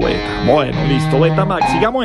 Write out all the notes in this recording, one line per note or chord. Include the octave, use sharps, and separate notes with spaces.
D#4 G#4
D#3
C3 G#5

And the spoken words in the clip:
beta. Bueno, listo. Betamax. Sigamos